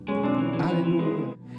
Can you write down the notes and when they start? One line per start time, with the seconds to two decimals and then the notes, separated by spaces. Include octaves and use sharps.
0.08 G#3 C#4
0.23 C4 D4
0.38 E3 C#4
0.53 E3
0.68 E3 C4
0.84 E3
0.99 G#3 B3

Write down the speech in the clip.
Aleluia.